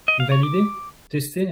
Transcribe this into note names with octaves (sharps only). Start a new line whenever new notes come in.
D#5
F5
C#5
D6